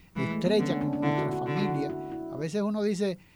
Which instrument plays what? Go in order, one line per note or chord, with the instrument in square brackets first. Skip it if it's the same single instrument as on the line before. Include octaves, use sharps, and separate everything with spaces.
[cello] E3 [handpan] G#3
[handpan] A3
B3
[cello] D3 [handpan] C#4
[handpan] D4
D4
D4
[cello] D3 [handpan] E4
[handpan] F#4
F#4
[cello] D3 [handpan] F#4
[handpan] F#4
E4
F#4
E4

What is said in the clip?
estrecha con nuestra familia, a veces uno dice,